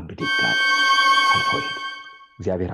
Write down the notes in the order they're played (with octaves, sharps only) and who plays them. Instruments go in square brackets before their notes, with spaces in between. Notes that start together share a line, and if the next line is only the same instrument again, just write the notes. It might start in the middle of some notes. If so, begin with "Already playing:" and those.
[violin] C#6 G6